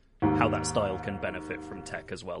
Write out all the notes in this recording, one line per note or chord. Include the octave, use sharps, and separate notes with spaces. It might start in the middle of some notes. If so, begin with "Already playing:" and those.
D#2 G#2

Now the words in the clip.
how that style can benefit from tech as well.